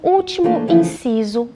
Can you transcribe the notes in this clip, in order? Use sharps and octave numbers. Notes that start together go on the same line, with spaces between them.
F#4
E3 A3 A#3 C#4 D4 E4
C#3 E3 F3 A3 D#4 F4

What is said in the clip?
último inciso